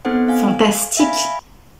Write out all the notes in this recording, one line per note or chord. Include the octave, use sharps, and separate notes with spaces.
B3 C4 D#4 A4 C5 F#5
F5 G#5
E5 F5 G#5 B5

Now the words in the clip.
fantastique